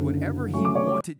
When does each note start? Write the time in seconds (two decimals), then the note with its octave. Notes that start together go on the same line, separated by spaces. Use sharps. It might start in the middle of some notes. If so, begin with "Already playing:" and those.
Already playing: F#1 F#2 D3
0.54 F#2 C#3 F#3 A3 C#4 C#6
0.65 D6
0.75 C#5 C#6